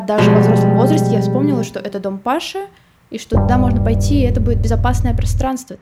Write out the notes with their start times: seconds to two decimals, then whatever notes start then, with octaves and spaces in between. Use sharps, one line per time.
0.18 B2 F3 G3 G#3 F#4
3.33 D#1 G2 G3